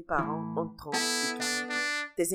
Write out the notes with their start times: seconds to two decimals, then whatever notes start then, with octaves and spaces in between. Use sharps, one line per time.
0.18 A2 E3
0.93 B3 E4 A4
1.41 D4
1.69 D4